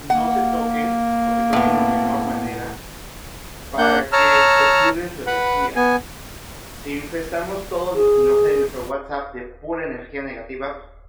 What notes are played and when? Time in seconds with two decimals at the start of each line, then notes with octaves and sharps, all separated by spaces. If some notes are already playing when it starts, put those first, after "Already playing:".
0.10 A#3 F#5
1.53 A2 B3
3.78 A#3 D4 F#5 G6
4.12 C#5 A5 A#5 E6 F6
5.27 B4 F#5 B5
5.76 B3 G#5
7.95 G#4